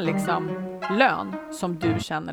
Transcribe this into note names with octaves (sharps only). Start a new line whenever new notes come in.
D#3 G3 C7
F#4 F#6
F#3
E5 G#5 C6 F6
D#4
F#2 A2 F5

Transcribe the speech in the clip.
liksom lön som du känner